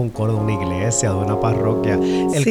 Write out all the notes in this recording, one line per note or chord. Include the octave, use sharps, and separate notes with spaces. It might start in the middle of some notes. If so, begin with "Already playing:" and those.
C#3
F3
C#3
C#3
F#3
F#2
F#2
F#2
F#3